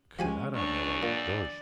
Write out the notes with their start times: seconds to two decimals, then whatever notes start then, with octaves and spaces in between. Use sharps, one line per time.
0.19 F3 G#3 C#4 G4 G#5
0.54 E2 D4 C#5
1.03 A#2 D5